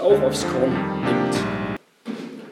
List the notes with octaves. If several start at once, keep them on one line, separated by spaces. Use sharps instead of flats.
D#2 D3 G#3
F2 D3 F3
F2 D#3 G3
C3 F3 A#3 D4 G4
A#1 G#2 G3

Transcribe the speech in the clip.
auch aufs Korn nimmt.